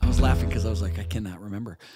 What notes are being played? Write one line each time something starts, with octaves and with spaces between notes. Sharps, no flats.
E2
E2